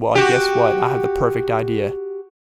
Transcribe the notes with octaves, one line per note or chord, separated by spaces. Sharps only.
F#4 G4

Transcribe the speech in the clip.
Well, guess what? I have the perfect idea.